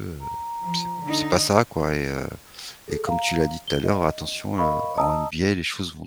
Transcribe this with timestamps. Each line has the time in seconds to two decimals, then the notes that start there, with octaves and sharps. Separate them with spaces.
0.21 A#5
0.60 F3
1.02 D3 D#4
2.88 G#4 A4
3.07 F5 A#5
3.68 G7
3.84 D#5
4.58 A#4 D#5 F5 B5 C#6
4.97 D#5 A5 A#5 D#6 E6